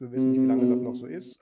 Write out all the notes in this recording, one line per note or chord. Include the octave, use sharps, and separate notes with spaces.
C3
C3
B2